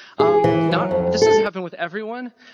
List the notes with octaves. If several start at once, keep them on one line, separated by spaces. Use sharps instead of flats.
G#4
E3
F#3
F2
A4